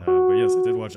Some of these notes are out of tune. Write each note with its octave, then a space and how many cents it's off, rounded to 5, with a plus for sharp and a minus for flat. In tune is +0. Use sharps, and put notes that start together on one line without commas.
F#4 -5